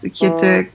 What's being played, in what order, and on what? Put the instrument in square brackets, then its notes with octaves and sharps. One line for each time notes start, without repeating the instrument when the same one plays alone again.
[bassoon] E3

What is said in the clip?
kiedy,